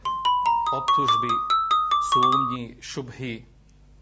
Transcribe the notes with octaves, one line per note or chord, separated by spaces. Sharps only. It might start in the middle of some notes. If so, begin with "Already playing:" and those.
C6
B5
A#5
D#6
C#6
D6
D#6
E6
D#6
D6
C#6
D6
D#6